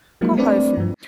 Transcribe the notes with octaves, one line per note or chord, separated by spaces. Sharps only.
F3 F#3 G#3 A#3 D#4
A3 C4 D4 B4 D5
G2 F3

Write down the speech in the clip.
geholfen,